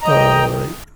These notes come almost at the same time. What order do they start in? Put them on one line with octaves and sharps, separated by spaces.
A#5 D#5 G5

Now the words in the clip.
呃。